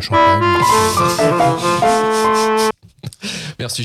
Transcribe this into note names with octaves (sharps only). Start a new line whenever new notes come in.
E4 D5
F4
C6
B5
A3 C6
F3 D6
D3 E5
F3
E3 F5
F3
A3 F5
C6